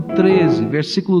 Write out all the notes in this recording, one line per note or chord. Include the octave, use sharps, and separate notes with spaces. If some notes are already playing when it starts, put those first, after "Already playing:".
Already playing: E2
E4
F#4
G#2 E3 G#4
E4
F#4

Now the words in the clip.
13, versículo